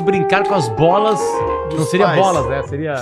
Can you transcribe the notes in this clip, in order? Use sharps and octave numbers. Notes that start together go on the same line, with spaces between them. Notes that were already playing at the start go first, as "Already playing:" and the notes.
Already playing: G4
G#4
A4
A4
G#4
C#5
A#4
C5
C5
C#5
C5
B4